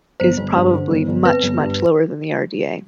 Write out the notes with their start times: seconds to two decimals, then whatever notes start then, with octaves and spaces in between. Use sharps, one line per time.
0.20 G1 C5
0.37 G1
0.56 G2
0.73 D3
0.90 G1
1.08 G1
1.25 C4 B4
1.43 G1
1.60 G2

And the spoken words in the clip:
is probably much much lower than the RDA.